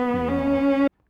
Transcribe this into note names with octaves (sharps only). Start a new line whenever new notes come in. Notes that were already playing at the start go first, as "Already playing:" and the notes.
Already playing: B3
C#4